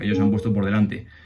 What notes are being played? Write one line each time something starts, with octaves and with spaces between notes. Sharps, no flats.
C#4 A#4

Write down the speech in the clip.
Ellos han puesto por delante